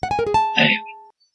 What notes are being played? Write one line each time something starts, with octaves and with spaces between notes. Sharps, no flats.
F#5
G#5
A#4
G#4
A5